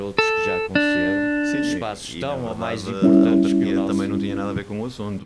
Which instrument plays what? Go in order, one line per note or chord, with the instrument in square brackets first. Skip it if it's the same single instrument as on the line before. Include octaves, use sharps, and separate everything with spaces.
[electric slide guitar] A4
D4
[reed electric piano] G3 C#4 E4